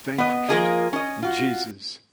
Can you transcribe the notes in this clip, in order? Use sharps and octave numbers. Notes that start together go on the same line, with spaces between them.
B3 D#5
F3 A#3 F4 G#4 A#4 D#5
C#4 D#5
F4 F#4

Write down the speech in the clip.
vanquished and Jesus